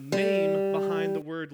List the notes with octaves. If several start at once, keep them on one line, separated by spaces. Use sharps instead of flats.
G3